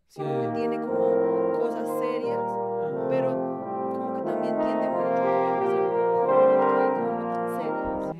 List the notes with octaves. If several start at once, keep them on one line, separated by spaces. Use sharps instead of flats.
D#3 A#3 G4
G4
A2 F3 C4 A#4
D#3 A#3
C5
A#2 G3 A#3 A#4
A#4
C3 F3 A3 C4
G4
A2 G3 C4
D#3 A3 C4 F4
D#4
C3 F3 A#3 F4
G4
A#2 F3 A#3 G4
A#4
D3 G3 C4 C5
A#4
A#2 F3 A#3
D#3 G3 C4 A#4